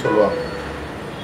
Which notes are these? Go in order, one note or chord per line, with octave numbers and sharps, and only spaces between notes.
B4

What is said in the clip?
சொல்லுவாங்க.